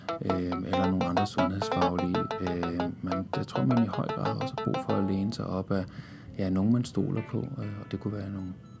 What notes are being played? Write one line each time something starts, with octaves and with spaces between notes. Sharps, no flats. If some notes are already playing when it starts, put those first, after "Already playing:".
E3
E3
F#3
C4
A3
C4
D#4 F#4
C#4 E4
A3
C4
A3 C#4
C4
A3
A3
G#3
F#3
G#3
E3
F#3
F#3
E3
F#3
G#3
A3
A3 C#4
C4
A3
C4
A3 C#4